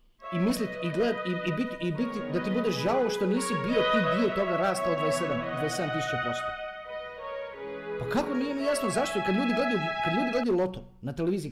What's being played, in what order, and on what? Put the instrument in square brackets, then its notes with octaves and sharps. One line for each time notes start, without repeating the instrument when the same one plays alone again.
[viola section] C#5 E5
B4 D#5
D#3 G#3 B3 A#4 C#5
B4 D#5
G#4 B4
A#4 C#5
B4 D#5
C#5 E5
E3 B3 C#5 E5
D#5 F#5
B4 D#5
A#4 C#5
E3 G#3 C#4 G#4 B4
A#4 C#5
C#5 E5
E5 G#5